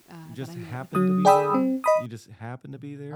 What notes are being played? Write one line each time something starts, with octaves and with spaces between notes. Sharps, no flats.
F#3 D#6
G#4 D5 G5 B5 D#6 E6
C4
D#5 B5 D#6